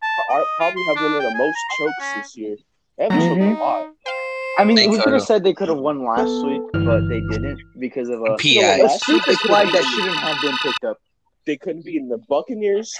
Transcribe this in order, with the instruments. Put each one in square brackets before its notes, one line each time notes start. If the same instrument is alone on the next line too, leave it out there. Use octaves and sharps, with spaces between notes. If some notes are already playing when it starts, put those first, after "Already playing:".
[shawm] A5
D#5
F4
C6
D4
G5
G#5
A#5
C6
F#5
C#4
[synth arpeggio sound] F#3 A3 B3 [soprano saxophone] A#5
[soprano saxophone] D#4
[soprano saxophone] C5 [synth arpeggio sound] F5 G5
[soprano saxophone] E5
[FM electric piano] B3 A4
G1 E3 F6
[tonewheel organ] A5 B5 D#6 F#6